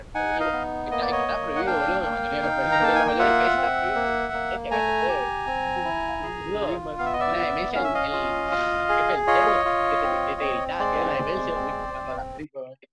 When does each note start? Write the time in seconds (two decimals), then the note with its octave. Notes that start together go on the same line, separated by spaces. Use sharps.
0.14 D#4 F#5 G#5
0.40 D#5 F5
0.53 B3
0.91 A#3 D#5
1.02 D5
1.12 C#5 D#5
1.28 A#3
1.56 F#5
1.66 D4 F5 G5
2.05 A#3
2.43 D#4
2.72 A#5
2.81 A#3 A5
2.95 G#5
3.07 G5
3.19 F4 E5 F#5
3.57 C4
3.95 A#3
4.33 A#3
4.71 A3 G#5 A#5
5.09 G4
5.47 C4
5.85 E4
6.23 G#4
6.61 F4
6.98 B3 F5
7.06 E5
7.13 D#5
7.20 D5 E5
7.37 B3
7.75 C#4 F5
7.84 E5
7.94 D#5 F5
8.13 F4
8.51 F4
8.89 G#4
9.27 F4 C#5 D#5
9.65 F4
10.04 C4
10.41 C4
10.79 G#3 C5 D5
11.18 G#3
11.55 C4
11.93 C4